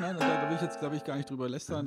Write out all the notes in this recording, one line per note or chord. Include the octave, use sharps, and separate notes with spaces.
A3 C4 A#4 C#5 G#5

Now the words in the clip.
Ne? Da, da, will ich jetzt, will ich gar nicht drüber lästern.